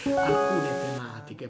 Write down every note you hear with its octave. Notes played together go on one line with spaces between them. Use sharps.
C#4
F#5
G#4